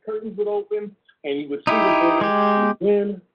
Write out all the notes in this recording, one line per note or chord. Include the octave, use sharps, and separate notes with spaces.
D#4 E4 G4
G#3 G4